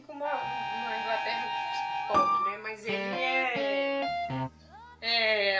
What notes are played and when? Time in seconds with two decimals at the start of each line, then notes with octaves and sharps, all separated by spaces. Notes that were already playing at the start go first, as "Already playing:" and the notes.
0.25 G5 G#5 A#5
2.14 D6
2.89 G3
3.13 F4
3.56 C#4
4.02 F5
4.30 C3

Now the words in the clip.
com uma, uma Inglaterra pobre, né? Mas ele é. é,